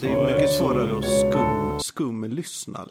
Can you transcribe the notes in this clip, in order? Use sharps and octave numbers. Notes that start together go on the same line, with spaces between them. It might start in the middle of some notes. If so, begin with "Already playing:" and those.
D2 D3 C#5
C#5
D2 D3 D5
C#2 B2
C#2 B2 C#5
D2 D3 A4